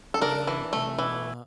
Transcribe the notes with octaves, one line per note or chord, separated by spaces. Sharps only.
A4
D4 A#4
E3
A3
E3